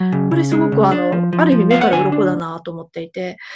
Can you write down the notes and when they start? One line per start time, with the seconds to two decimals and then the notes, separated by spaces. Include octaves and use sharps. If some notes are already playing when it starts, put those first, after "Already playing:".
Already playing: F#3
0.12 C#3
0.31 C#3
0.52 G#3
0.72 C#3
0.92 D4
1.12 F3
1.33 F3
1.52 F3
1.71 B3 F5
1.81 F#5
1.92 D3 G#5
2.12 D4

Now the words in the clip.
これすごくあの、ある意味目から鱗だなと思っていて、